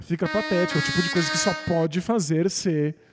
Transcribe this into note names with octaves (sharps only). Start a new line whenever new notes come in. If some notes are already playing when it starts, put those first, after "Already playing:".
D#4
C#4
D#4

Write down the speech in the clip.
Fica patético. É o tipo de coisa que só pode fazer se